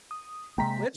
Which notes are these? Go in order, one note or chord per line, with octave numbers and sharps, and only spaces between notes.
D#6
C3 G#3 A#3 G5 A#5 B6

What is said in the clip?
Which